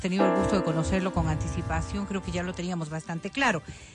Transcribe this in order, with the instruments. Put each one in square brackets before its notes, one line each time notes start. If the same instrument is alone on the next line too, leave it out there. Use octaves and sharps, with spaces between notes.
[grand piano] C4 D4 E4 A#4 E5 G#5